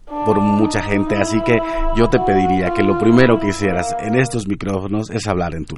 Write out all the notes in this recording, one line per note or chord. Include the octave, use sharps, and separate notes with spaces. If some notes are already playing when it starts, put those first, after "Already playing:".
D4
D#4
E4
F#4
F4
E4
A#3